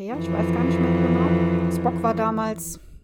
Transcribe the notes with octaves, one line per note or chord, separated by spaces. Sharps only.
F2 E3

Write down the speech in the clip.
her, ich weiß gar nicht mehr so genau. Spock war damals